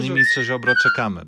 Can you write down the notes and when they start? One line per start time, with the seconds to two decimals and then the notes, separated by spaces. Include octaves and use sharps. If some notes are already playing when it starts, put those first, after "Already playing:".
0.17 A6
0.25 A#6
0.67 G6
0.75 F#6
0.84 F6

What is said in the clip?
panie ministrze Ziobro, czekamy.